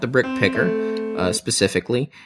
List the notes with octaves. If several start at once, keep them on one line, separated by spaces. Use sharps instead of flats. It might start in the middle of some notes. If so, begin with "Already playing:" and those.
C4
A3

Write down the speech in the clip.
the Brick Picker, uh, specifically.